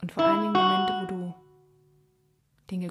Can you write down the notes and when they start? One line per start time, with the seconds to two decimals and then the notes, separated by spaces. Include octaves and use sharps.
0.19 E4
0.55 F#4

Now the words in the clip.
Und vor allen Dingen Momente, wo du Dinge